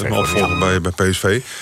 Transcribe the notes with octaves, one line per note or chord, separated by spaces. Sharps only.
G1 F#2 D3 D#6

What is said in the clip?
een opvolger bij, bij PSV.